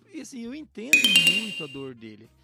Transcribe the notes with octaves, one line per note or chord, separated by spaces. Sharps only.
D#7
G7
F7
F7